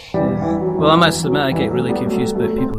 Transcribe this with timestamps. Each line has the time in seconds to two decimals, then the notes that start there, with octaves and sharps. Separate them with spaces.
0.14 E3 G3
0.42 E3
0.60 F#3
0.71 F#3
0.79 E3
0.97 E3
1.25 F#3
1.52 E3 G3
1.70 F#3 A3
1.89 G3 B3
2.07 F#3 A3
2.35 F#3 A3
2.58 C4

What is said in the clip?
yeah. Well, I must admit, I get really confused about people